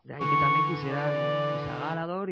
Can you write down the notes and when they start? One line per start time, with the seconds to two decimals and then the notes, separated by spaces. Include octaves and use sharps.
0.21 D3 E3 C#6
0.89 D5